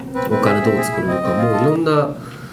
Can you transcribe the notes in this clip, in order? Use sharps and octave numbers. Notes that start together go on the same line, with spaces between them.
C4 B4
C4 B4
G#4 E5
C4
G#4
E4
C4 D#5
C4
F4
A4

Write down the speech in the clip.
お金どう作るのかもういろんな